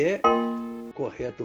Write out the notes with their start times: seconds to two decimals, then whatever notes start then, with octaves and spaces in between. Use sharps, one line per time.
0.24 A#3 F4 A#4 D#5 G5 C6